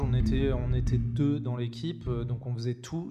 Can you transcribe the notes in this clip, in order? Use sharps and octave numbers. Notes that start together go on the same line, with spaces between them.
A#2
A2
C#3
C3
C3
A#2
C3